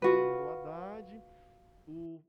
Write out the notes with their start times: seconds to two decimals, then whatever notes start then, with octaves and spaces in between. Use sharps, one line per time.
0.02 F4 F#4 B4